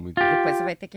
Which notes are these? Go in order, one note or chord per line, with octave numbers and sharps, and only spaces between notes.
F4 G4